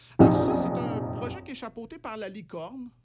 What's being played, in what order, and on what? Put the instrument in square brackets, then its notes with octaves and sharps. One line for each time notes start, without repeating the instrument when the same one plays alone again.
[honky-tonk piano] F1 A#1 F#2 D#4 G4 G#5